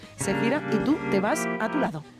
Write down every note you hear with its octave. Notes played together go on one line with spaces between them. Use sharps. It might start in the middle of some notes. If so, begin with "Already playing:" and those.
C#3 G3 A#3 D4
C#3 G3 A#3 D4
C#3 G3 A#3 D4
F3 A#3 E4 G4
F3 A#3 E4 G4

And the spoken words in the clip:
se gira y tú te vas a tu lado.